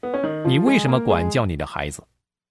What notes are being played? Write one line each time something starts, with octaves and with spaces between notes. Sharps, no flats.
B3
C#4
D#3 D#4
F3 F4
G#3 G#4
A#3 A#4
G#3 G#4